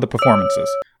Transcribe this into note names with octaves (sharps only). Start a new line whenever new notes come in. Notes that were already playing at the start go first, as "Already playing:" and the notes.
C#5 E6